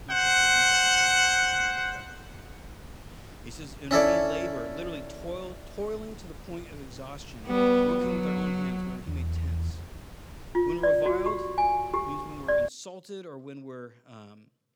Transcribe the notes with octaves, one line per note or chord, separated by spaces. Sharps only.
C5 F#5
C#4 E4 A4 D5
G3 B3
F#3
E2
F4
D5
F#4
G4
G#5
G4
D5